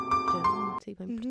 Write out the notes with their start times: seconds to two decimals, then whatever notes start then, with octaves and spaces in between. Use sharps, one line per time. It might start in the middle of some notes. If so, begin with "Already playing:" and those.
Already playing: C3 D6
0.11 D6
0.28 D6
0.44 C6